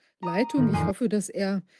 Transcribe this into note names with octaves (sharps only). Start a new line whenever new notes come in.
A#5 D#6
A2 D#3
E1 F2 G#5 C6 D#7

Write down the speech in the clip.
Leitung. Ich hoffe, dass er